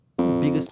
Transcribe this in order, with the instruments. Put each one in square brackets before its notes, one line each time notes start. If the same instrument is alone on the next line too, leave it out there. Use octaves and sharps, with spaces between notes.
[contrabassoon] F2